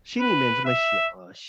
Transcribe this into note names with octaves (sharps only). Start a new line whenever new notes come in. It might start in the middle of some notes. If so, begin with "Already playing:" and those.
B4
E5